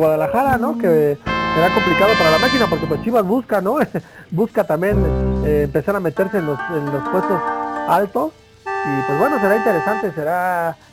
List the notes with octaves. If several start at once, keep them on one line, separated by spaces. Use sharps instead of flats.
C#5
A#3
A1 F#2 A4 C5
D5
C2 G3
A3
F#5
G4
D4
A#3
D4
G5
D5
G4 A5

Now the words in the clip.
Guadalajara, ¿no? Que será complicado para la máquina porque pues Chivas busca, ¿no? busca también eh, empezar a meterse en los, en los puestos altos y pues bueno, será interesante, será